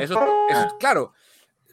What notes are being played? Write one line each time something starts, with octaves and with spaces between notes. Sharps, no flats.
A3
C#4
G#4